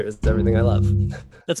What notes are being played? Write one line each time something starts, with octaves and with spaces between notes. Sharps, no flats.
C#2 G2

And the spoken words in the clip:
It's everything I love. That's